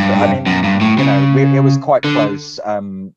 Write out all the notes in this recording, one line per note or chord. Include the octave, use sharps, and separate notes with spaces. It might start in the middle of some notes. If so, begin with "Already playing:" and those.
Already playing: G2
F#2
G2
A2
C#3
D3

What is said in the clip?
Yeah. I mean, you know, we it was quite close um,